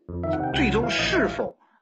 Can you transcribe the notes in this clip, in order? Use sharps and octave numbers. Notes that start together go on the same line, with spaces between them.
F2
D#3 E5
F#5
C3 G5
C#2 F#5
F#3
E3 F5
A#1 D#5
E3 E5
F5